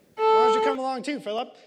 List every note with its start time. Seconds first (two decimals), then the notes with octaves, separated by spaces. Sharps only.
0.19 A4